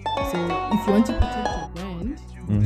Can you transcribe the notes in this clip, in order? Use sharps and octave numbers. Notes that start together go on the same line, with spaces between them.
A5
C#4
A#4
F#4
A#5
C4
E4
B3
G#5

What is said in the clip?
So if you want to protect your brand, you Mhm.